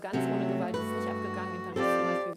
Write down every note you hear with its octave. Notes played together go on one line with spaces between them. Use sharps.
C3 F#3 A3 C#4 E5
G2 F#4 B4
F3 C4 G4 A4 C5 D5